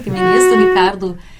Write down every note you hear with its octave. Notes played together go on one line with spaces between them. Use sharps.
F#4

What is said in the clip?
que ministra, o Ricardo